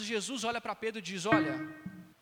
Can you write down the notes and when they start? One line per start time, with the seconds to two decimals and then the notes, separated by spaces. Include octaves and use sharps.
1.32 D#4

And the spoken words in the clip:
E Jesus olha para Pedro e diz: Olha,